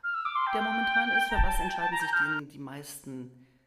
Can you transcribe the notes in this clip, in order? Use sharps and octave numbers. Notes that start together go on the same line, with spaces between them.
F6
E6
D6
C6
G5
A#5
A5
A5
A5
G5
A5
A#5
G6
F6